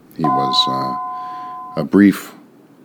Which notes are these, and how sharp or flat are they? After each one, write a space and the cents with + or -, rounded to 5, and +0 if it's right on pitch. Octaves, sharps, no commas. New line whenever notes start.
F#5 -20 C6 -40